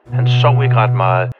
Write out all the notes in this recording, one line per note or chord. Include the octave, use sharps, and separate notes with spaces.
B2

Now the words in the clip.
Han sov ikke ret meget.